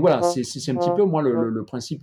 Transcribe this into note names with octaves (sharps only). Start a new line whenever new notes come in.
F3
F3
E3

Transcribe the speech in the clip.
voilà, c'est un petit peu moi le principe